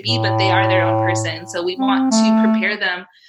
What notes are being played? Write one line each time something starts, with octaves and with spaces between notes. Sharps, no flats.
A2
C4
A3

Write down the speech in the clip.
be but they are their own person. So we want to prepare them